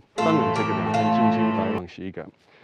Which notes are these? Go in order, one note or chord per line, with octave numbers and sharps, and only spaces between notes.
A2 E3 A3 F4 A4
G4 A#4
F4 A4